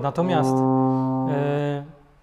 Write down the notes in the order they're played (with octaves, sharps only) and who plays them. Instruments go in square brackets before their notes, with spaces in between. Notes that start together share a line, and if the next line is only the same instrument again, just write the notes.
[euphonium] C3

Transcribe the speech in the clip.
Natomiast yy,